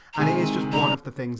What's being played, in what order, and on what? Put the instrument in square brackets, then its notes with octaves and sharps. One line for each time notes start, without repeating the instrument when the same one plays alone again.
[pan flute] A#5
[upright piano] C3 D#3 G#3 [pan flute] G#5
[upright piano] C3 D#3 G3 D4 [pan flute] A#5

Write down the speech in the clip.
and it is just one of the things.